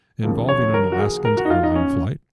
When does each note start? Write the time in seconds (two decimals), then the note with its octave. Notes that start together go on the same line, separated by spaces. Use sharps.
0.23 D#2 C#3 F3 A#3
0.48 C#5
0.74 A#4
0.92 F#4
0.99 G#4
1.25 A#4
1.37 F#4
1.45 D#4
1.50 F4
1.63 D#4
1.75 C#4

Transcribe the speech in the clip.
involving an Alaskan's airline flight.